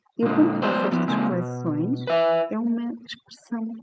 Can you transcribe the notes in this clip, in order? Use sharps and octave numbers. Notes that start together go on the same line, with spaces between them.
A#2 D3 G#3
F#3 G#3 B3 C5 D5
F3 B3
C#3 G#3 A#3 C4
B2
B4 E5